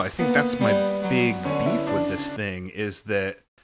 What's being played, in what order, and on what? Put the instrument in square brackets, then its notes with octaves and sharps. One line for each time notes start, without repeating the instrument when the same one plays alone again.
[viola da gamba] A#3 [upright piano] B3
[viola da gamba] G3
F#3
[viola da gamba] D3 [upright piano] C#4
[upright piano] E4
[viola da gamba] C#3 [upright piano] D4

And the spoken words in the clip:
I think that's my big beef with this thing is that